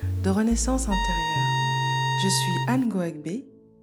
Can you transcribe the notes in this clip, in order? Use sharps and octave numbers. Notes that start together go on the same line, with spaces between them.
F#2
A1
F#1 A#5
C3